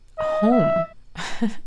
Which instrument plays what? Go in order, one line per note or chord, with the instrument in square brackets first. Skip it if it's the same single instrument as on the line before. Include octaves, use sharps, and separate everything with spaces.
[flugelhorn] D#5
E5